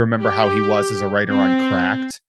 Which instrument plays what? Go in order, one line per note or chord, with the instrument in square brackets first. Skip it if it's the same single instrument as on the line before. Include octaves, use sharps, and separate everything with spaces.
[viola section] G4
C4